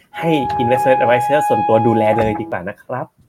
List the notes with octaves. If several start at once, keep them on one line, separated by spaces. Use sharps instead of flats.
F#2 D#3 G3 G#5
G#2 E3 G3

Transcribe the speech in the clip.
ให้ Investor Advisor ส่วนตัวดูแลเลยดีกว่านะครับ